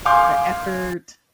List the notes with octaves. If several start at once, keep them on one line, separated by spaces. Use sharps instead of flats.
F5 G#5 C6 D6 G6